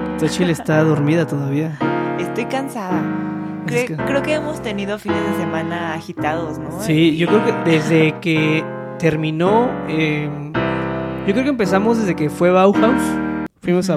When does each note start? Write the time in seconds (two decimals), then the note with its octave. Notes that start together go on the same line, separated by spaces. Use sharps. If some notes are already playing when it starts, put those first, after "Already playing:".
Already playing: D#2 D#3 F#3 B3
0.71 B2 G#3 B3 D#4
1.81 C#3 F3 A#3 D#4
2.89 G#2 D#3 F#3 A#3
3.98 C2 C3 F3 A3
5.08 G2 E3 G#3
6.17 E2 C3 D#3
7.27 B2 G3 A#3 D#4
8.36 C3 F3 G#3 C4
9.45 C#2 C#3 F#3 B3 D4
10.54 C2 C3 E3
11.64 F2 D3 F#3 B3 D4
12.73 D#2 D#3 G3 A#3 D#4